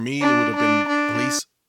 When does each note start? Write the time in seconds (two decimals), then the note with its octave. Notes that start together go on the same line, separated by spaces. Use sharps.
0.22 D4
0.56 D4
0.90 D4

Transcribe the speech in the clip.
me, it would have been at least